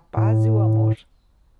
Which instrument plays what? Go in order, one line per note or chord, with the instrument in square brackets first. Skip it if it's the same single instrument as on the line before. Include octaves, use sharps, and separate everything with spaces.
[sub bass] A2